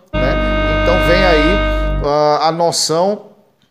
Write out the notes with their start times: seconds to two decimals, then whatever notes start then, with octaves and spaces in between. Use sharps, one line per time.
0.14 G1 D#4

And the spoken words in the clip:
Né? Então vem aí uh, a noção